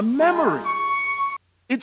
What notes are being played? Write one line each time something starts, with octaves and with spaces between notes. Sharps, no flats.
G3 D#4 F4 G#4
C#6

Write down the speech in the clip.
memory. It